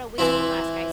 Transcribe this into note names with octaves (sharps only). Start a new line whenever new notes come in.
E3 C4 E4